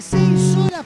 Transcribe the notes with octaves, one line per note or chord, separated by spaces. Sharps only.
C#3 F#3
C#3